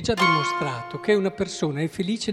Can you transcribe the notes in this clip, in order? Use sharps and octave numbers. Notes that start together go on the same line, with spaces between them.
F4 C6 C#6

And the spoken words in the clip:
già dimostrato che una persona è felice